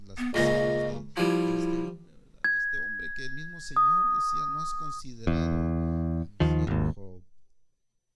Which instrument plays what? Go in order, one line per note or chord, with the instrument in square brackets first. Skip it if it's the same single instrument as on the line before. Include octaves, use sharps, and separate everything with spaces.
[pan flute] B3
[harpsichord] C#2 A#2 C#3 [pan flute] D#5
[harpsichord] F3 G3 [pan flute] E4
[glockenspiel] G#6
D#6
[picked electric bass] E2
D#2 D#3 F3
G#1 D#2